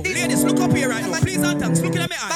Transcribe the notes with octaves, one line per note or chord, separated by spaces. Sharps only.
B2 D3
D3 F#3
C3 E3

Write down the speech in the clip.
Ladies, look up here right now. Please and thanks. Looking at me eyes.